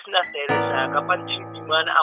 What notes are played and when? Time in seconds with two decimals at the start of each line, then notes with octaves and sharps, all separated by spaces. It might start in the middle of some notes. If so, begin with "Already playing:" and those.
0.23 B6
0.49 A1 B3 A#4 D5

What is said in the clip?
sena style sa ka pa until dimane a